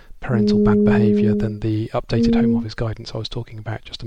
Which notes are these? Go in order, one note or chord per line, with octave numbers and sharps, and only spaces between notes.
G#3
A#3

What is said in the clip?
parental bad behaviour than the updated Home Office guidance I was talking about just a